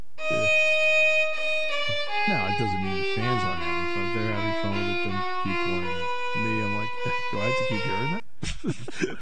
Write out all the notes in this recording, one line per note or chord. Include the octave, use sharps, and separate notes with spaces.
D#5
D#5
D5
G#4
G#4
G4
F#4
F4
E4
F4
F#4
F4
B4
B4
C5
A#4